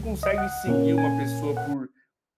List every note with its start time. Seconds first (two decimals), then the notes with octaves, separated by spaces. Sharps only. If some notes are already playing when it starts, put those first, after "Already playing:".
Already playing: C#2 C#3 F#3
0.23 D#5
0.38 F#5
0.67 A#2 A#3 C#4
0.98 G#5
1.57 F#5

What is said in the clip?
consegue seguir uma pessoa por